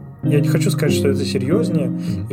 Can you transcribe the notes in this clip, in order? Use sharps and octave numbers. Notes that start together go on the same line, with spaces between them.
C3 D#3 C4 D#4
G2 G3 C4 F4
A#2 F3 C4 D#4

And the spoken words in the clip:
я не хочу сказать, что это серьезнее угу.